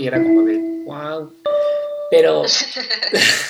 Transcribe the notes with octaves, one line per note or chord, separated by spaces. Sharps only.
E4
D5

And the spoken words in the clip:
y era como de, wow. Pero